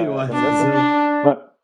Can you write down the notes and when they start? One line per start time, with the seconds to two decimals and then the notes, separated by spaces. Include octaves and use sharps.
0.32 D4
0.73 D4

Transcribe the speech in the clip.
c'est ça. Ouais.